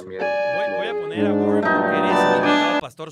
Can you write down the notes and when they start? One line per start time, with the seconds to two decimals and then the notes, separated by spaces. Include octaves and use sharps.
0.20 D5 G#5
0.86 G#4
1.15 G#2 D4
1.62 G2 A#2 F#3 A3 D#4
2.10 B3 D5 A5
2.43 D4 D5 G#5